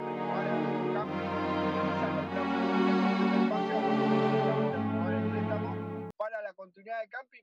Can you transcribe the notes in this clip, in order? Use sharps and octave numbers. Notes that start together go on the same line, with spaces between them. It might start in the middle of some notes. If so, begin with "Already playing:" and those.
Already playing: D3 F#3 A#3 D#4 G#4
F#2 D#3 G3 C4 F4
G3 A#3 C#4 F#4
C#3 F#3 A3 D4 G4
G#2 F3 A3 C#4